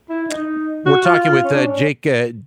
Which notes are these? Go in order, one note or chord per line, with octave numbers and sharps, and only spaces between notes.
E4
D#4
F#4
F4
F4
C#4
D4
C#4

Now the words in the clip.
We're talking with uh, Jake uh,